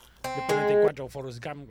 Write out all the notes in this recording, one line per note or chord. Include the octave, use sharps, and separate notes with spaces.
C4
G#3